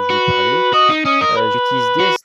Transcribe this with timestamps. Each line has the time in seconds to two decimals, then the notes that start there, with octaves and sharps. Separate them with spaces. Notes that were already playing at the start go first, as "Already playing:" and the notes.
Already playing: B4
0.10 F#4
0.73 F#4 D#5
0.90 D#4
1.05 C#4 D#5
1.21 A#4 D#5
1.36 B4
2.00 F#4